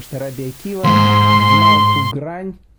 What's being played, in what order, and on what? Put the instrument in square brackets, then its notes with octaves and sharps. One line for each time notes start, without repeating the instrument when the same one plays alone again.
[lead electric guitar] D2 G#2 [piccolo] C6